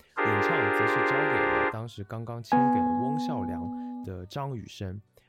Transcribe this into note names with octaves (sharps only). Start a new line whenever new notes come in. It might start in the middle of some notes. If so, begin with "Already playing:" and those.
D4 F4 G4 G#4 A#4 C5
B3 G#5